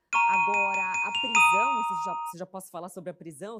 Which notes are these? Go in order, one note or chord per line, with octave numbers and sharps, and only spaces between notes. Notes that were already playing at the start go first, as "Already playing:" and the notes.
A#5 C#6 F6 D#7
D#7
D#7
D#7
D#7
F7
A#5 D#6 D#7